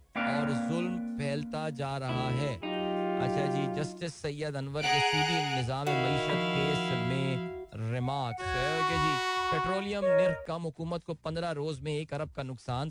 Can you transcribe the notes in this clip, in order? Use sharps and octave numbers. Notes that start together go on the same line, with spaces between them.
A#3 C4 D4 B4 D5 F5
D2 E4
F#3 D#4 F4 G4
G#4 F#5 A#5 F#6 D7
D#3 E4 F#4 F5
F3 B5
F#5
F#4 C#5
B5 C#6
A#4 C#5 D#5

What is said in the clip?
और जुल्म फैलता जा रहा है। अच्छा जी जस्टिस सैयद अनवर के सूदी निज़ाम मीशत केस में रिमार्क्स। ओके जी पेट्रोलियम निर्ख कम हुकूमत को पंद्रह रोज में एक अरब का नुकसान,